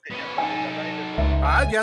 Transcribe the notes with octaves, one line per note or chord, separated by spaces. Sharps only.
B3 C#4
D#4 A4 G#5
C#2 E5
G#5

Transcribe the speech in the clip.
que ya estamos al aire no ah, ya